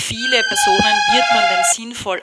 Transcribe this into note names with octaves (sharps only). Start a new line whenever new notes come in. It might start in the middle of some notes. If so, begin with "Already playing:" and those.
G6
G#5
F5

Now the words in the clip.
viele Personen wird man denn sinnvoll